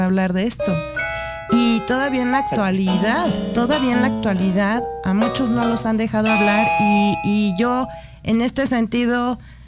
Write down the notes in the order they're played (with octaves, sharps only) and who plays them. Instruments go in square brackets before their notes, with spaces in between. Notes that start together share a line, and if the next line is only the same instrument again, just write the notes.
[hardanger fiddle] D#4 D#6 [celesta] D5
[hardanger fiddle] E5 G#5 [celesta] F#6 C#7
[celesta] G4 E6 [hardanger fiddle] C5 G#5
[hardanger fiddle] G#4 F#5
[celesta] G#5
[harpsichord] F3 G#3 A3 B3 D#4 E4
F#2 D#3 G#3
E4 F#4 G4 B4 C5 D#5
A2 A3
E2 D#4
[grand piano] A#4 G5
[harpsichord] B2 D#5 D6 [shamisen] B4 C#5
[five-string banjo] A#3 G4 E5
[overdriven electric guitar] E5 G#5